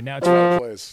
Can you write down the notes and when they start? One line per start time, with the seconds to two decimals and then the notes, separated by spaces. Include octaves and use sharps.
0.23 F3